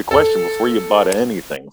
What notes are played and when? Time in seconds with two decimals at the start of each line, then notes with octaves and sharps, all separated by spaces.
0.11 A4